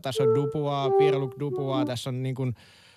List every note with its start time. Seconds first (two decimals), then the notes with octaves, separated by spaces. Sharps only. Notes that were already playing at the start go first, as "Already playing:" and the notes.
0.15 A4
0.83 G4
1.50 F#4
1.73 D4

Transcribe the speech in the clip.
Tässä on Dupua, Pierre-Luc Dupua, tässä on niin kuin,